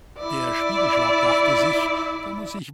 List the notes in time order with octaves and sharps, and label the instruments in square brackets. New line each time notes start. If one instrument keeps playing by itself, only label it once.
[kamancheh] E4 D5